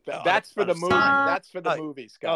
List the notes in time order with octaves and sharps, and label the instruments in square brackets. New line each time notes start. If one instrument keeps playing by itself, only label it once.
[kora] C#4